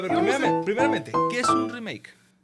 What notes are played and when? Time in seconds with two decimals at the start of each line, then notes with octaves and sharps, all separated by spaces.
0.09 A2 F5
0.44 E3 A5
0.79 A2 A5
1.14 E3 C6
1.43 E6
1.48 A2 D6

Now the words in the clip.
ver, primeramente, primeramente, ¿qué es un remake?